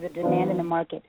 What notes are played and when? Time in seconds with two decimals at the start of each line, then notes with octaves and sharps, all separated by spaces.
0.23 E3 B3 D4 F4 C5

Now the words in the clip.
the demand in the market